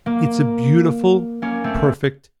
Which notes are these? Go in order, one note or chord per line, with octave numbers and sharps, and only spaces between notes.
A#3
A#3 C#4
A3 C4